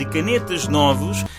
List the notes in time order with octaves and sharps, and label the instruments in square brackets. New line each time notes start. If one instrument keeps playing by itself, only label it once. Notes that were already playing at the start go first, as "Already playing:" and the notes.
Already playing: [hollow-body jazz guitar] G#2 [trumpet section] G#3 E4 G4 C#5
[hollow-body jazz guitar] G2 [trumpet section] E4 A#4 E5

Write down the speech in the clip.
e canetas novos